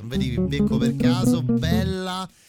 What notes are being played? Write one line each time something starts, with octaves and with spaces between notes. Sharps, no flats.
D2 G3
F#3
C#3
G#3
C#3 A3
A#3
A#3
B2 B3
A#3
B3
B2
A#3
E2
A3